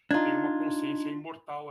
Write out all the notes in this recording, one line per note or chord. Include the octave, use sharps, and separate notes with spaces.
D4 D#4 F4 G#6